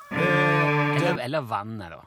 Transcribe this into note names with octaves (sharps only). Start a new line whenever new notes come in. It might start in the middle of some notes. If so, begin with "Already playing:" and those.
D3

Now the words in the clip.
eh, Eller, den, eller vannet, da.